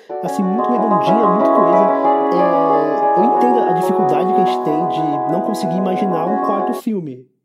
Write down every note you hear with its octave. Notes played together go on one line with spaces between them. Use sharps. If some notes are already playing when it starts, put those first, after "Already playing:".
F#4 A4 D5
C#4
F#4 A4 D5
G#3
C#4 E4 B4
G#3
C#4 E4 B4
G#3
C#4 E4 B4
G#3
C#4 E4 B4
C#4
G#4 D5
C#4
G#4 D5
C#4
G#4 D5
C#4
G#4 D5
F#3
B3 F#4 C#5
F#3
B3 F#4 C#5
F#3
B3 F#4 C#5
F#3
B3 F#4 C#5
G#3
B3 E4 B4
G#3
B3 E4 B4
G#3
B3 E4 B4
G#3
B3 E4 B4
G#3
C#4 F#4
G#3
C#4 F#4
G#3
C#4 F#4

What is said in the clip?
assim muito redondinha, muito coesa. É, eu entendo a dificuldade que a gente tem de não conseguir imaginar um quarto filme.